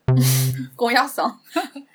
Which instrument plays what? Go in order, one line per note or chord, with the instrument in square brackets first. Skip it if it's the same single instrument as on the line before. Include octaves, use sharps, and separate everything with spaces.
[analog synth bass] C3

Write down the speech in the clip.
公鸭嗓。